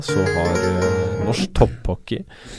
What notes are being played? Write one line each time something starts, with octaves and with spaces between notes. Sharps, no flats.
D3 A#4
G#4
F#3 A#3 A4
A#4
A4
G#2 A#4
E3 G#3